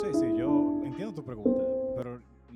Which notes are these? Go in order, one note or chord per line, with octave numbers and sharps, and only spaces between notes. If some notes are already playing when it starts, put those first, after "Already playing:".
Already playing: G#4
E4
D4
C4